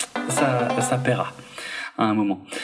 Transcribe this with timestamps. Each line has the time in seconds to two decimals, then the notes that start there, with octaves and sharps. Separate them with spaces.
0.16 B3 D4
0.30 E4
0.37 B3 D4
0.59 B3
0.70 C4
0.81 B3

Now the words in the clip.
ça, ça paiera à un moment.